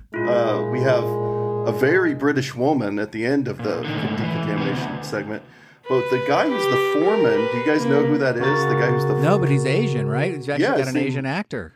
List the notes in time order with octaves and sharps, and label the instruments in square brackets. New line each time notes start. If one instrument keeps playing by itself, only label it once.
[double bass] A#2 [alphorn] G#3 [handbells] E4 F4
[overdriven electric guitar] A#2
D3 D#3
G#2 A3
E3
C3 B3
D2
[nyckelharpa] B4
G4
A#4
B4
A#3
[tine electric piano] C#3 F#4 A#4 A6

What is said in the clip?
Uh, we have a very British woman at the end of the decontamination segment. But the guy who's the foreman, do you guys know who that is? The guy who's the no, but he's Asian, right? He's actually Yeah, got an name- Asian actor.